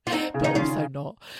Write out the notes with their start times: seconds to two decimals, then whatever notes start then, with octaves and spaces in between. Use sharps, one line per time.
0.07 F4
0.12 C4 D#4
0.34 C#3
0.41 D#3 D#4
0.55 C#4 F4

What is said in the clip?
but also not.